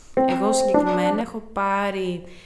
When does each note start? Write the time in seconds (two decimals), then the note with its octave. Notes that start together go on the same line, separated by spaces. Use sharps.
0.17 C4
0.74 D4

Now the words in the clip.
Εγώ συγκεκριμένα έχω πάρει